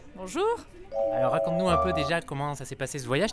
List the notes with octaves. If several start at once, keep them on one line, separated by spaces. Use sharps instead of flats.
C#5 E5 G5
D#2 F5 D6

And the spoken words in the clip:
Bonjour. Alors raconte-nous un peu déjà comment ça s'est passé ce voyage.